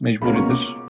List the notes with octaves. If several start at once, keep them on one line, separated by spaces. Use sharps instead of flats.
C#2 B2 A#3 C#4 B5
C#6
D6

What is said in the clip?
mecburidir,